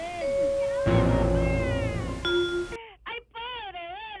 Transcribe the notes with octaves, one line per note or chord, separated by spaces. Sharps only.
C#5
A1 F2 A#2
F4